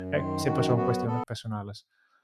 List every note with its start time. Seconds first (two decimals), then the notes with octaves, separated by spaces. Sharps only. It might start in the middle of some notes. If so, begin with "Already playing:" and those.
Already playing: F#2
0.15 D#3 C5
0.46 F#2 F#4
0.77 B3 F#4
1.07 B3 A4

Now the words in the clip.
siempre son cuestiones personales.